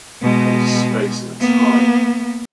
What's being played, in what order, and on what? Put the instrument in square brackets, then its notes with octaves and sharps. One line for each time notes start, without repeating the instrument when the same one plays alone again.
[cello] B2 G#3
A#3 B3